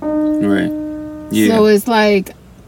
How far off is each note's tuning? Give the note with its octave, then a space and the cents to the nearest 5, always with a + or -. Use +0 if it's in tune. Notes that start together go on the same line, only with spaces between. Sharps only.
D#4 -35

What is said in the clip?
right. Yeah. So it's like,